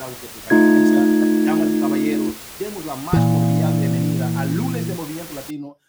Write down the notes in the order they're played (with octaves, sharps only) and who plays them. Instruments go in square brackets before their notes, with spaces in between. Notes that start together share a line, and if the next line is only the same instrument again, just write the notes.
[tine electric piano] A3 D#4 F4 G#6
[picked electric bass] A#2 E3